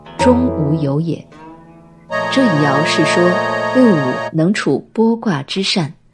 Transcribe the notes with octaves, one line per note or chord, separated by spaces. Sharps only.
F2 E3 E4 A4 C#5 A5 A#5
A#2 F3 A3 C#5 D#5 A#5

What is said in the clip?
终无有也。这一爻是说六五能处剥卦之善，